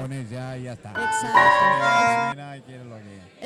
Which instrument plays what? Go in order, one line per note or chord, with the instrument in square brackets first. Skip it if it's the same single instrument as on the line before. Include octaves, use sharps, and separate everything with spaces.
[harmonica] A4 [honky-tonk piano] F#6
[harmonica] C#5 D5 G5 [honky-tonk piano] B5 C6 A#6
[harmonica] A#3 F5